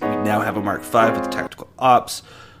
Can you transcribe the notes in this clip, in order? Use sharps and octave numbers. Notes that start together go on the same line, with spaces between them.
B3 D#4 G#4 C#5
G#3 C4 F4 G#4 C#5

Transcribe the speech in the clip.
we now have a Mark Five with the tactical ops.